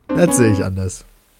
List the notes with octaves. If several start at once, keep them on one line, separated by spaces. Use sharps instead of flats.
C4 D4
B3 C#4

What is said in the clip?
Das sehe ich anders.